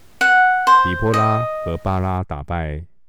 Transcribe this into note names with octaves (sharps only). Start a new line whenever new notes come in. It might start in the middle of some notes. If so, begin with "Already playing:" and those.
F#5
C5
D#5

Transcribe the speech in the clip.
底波拉和巴拉打败